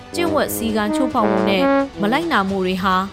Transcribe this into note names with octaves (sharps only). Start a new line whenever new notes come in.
G2
G#2
D#4
A2
C#4
E3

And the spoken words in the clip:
ကျင့်ဝတ်စည်းကမ်းချိုးဖောက်မှုနဲ့မလိုက်နာမှုတွေဟာ